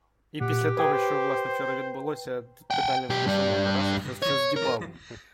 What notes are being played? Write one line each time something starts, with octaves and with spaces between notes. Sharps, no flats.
A#2 G4 F#5
G#4 B4 G5
C5
F#5 G5
B1 G4
G2 G3
C#5
A#4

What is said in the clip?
І після того, що власне вчора відбулося, тут питання вже до самого Тараса, що, що з Дібалом.